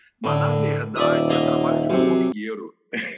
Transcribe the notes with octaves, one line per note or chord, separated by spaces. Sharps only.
A2 D3
D#1 D5 E5 D#6
A#3 D#5 E5
F#2 C3